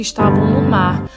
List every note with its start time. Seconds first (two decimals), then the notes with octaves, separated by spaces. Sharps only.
0.19 F1 D2 G2 G3 A3 B3